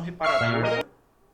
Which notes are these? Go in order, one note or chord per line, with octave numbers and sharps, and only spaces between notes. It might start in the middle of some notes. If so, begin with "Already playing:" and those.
E5 C#6 F6 C7
A#2
A#4 D#5 D#6